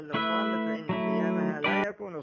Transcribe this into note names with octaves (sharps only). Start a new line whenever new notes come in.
A3 E4 B4 E5
F#3 A3 E4
G3 D4 G4 B4 D5